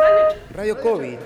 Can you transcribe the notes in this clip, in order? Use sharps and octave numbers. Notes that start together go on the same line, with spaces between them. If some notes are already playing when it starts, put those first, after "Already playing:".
Already playing: D#5